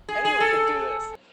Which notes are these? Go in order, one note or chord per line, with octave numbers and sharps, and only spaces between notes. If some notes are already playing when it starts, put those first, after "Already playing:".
G#4
G#4
A4